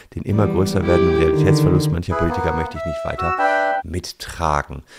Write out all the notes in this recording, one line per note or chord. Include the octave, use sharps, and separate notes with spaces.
E2 G3 B3
E4 G4
D3 D#3
E4 G#4 B4
A#3 B3
E5
F#4 E6
D4 B4 E5 G5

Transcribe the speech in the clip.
Den immer größer werdenden Realitätsverlust mancher Politiker möchte ich nicht weiter mittragen.